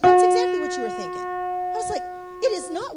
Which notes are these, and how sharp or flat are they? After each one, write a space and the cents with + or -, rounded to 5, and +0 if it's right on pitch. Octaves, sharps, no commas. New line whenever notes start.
F#4 -40